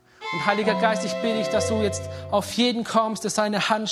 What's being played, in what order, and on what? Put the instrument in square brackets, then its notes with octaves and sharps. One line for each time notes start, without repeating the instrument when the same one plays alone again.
[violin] A4 C6
[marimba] F#3 B5 [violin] C4 E5
[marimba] F#2 B4